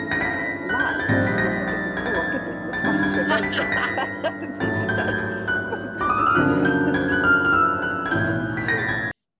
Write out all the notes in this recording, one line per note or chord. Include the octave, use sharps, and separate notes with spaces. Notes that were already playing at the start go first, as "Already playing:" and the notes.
Already playing: G2 E3 A3 C#4 A#6
A#6
B6
F#6
G6
G#6
A6
A#1 A#2 G3 C4 D#4 A#6
B6
A#6
A6
G#6
A6
G#6
A6
G2 D#3 G3 G#6
G#6
A6
B6
B6
A#6
A1 G#2 D#3 F#3 A3 A6
G6
G#6
G6
G6
F#6
D6
D#6
E6
F6
F2 C#3 F#3 A#3 D4 F#6
G6
G#6
F#6
F6
F6
E6
F#6
G#6
B1 A2 E3 G6
B6
A#6
A6
G#6